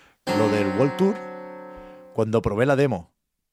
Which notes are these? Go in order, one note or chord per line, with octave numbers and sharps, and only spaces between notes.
D3 F#3 C4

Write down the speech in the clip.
lo del World Tour. Cuando probé la demo,